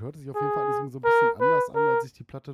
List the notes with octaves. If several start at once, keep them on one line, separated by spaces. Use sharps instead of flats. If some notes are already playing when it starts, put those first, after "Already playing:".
G#4
A#4
B4
A#4